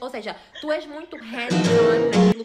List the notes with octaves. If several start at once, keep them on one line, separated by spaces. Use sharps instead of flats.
E3 F3 D#4 F#4 E5
E2 G#2 C#3 E3 B3 A#4
F#3 A3 C#4 F4 G#4 A#4